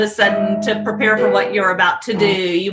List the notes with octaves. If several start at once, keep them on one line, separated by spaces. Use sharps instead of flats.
D#2 G#2 D#5 E5
D3 A#3 G4 B4
F#2 E3 A#4